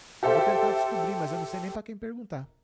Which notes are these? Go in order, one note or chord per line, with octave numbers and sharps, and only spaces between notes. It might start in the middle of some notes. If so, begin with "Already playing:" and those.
G4 A4 C5 E5